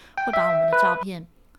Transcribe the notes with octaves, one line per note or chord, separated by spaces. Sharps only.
G5
E5
B4